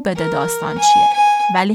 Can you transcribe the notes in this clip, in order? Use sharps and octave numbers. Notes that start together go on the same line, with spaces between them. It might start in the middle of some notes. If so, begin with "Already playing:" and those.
A#4
G#5
G#5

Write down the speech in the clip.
بده داستان چیه. ولی